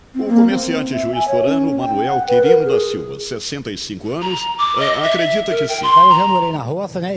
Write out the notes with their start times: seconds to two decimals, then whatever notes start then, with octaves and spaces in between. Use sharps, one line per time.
0.15 C4
0.28 A#3
0.49 C4
0.92 E5
1.15 G#5
1.28 C#5
1.46 C#4
1.80 G5
2.07 F#5
2.28 B4
2.43 A#4
2.65 G#4
4.22 A#5
4.58 D6
4.80 D#5
5.03 E5
5.51 A#4
5.68 G5
5.83 C6
6.10 A#5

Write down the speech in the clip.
O comerciante juiz forano Manuel Quirino da Silva, 65 anos, uh, acredita que sim. Eu já morei na roça, né?